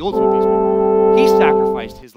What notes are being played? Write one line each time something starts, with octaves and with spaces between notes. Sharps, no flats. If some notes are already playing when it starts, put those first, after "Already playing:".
G3 A3 C4 A4